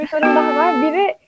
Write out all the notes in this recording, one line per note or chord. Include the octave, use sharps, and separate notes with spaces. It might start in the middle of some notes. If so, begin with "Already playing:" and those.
B3 F#4 A4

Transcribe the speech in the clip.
bir sorum daha var. Biri